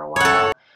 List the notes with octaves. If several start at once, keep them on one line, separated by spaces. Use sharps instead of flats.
A4 C#5 F#5